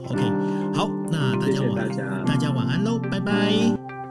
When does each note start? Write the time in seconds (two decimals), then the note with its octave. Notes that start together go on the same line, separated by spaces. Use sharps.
0.13 D#3 G3 D4
1.18 C3 D#3 G3
2.24 C3 F3 A#3
3.29 A#2 G3 D4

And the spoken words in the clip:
OK，好，那大家晚大家大家晚安喽，拜拜，